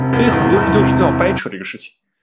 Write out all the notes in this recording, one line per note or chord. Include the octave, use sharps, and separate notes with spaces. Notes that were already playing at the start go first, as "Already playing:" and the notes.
Already playing: E1 C3
E1
E2
E1
C3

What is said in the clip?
所以很多人就是在掰扯这个事情，